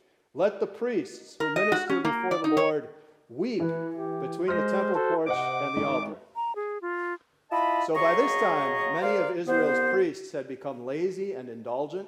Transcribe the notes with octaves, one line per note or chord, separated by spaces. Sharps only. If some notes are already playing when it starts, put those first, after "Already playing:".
A#4
D#5
F#4
C#4
A#3
D5
D#4
C#5
E3 B4
G4
G#3 C5 F6 A#6
F#4 A4 C5
C3 C5 D#5 F#5 D6
G#1 D#3
A#5
G#4
F4
E4 F4 D#5 A5 B5
C#3 F#3 G#4 D#5 A#5 C#6
A#4 C5 D5 F5
C2 B3 C5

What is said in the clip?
Let the priests who minister before the Lord weep between the temple porch and the altar. So by this time, many of Israel's priests had become lazy and indulgent.